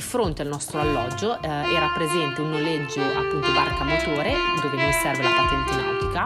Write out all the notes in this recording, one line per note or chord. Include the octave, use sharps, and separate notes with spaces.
F4
F4
F4
A4
G4
F4
E4
F4
E4
F4
G4